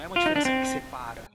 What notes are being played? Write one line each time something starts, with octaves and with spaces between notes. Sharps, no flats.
F4
D#4
D4
C4